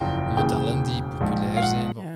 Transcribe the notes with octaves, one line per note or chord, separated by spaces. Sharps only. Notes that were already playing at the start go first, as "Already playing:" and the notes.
Already playing: F#1 E2 C#3 F3 G5
E1 D#2 C#3 E3 G5
A#1 G#2 F3
F5
F#5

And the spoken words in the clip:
modellen die populair zijn, van Ja.